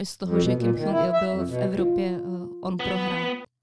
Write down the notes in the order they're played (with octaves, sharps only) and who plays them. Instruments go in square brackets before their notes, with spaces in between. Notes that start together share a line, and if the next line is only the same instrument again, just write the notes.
[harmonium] F2
B2
A#2
D#3
E4
E5
F2
B2
[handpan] F4
[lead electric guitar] B3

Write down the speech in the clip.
i z toho, že Kim Jong-il byl v Evropě, uh, on prohrál.